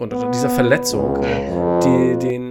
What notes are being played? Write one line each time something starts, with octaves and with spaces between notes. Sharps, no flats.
B3
C#2
F2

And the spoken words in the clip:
und unter dieser Verletzung äh, die, den